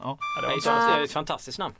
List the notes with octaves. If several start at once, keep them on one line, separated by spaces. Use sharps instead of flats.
D6
A#3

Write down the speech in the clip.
Ja, Ja, det Det är ett, fantastiskt namn.